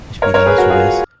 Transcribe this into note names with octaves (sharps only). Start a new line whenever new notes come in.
A#4 C#5
A#4 C#5
G#4 B4
F#4 A#4
F4 G#4